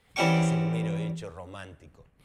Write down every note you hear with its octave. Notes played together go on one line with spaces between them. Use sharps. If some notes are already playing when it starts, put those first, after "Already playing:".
E2 G3 C4 C#4 G5 C#6